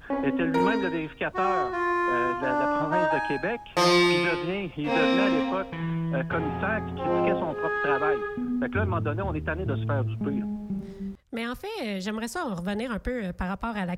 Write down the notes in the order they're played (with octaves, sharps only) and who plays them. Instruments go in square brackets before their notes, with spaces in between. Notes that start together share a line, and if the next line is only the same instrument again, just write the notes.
[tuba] C4 [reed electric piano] C#4 B4
[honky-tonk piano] A#4
[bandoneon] F#4
F4
D4
D#4
G#5
[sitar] F3
[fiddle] A#3 C4
[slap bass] E3
[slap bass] F2 B2 [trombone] G#4
[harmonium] G#2 F3 [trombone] C4
[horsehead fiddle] G#4
[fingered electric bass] B3
F#2
A2
D#2
A2
G#3
G3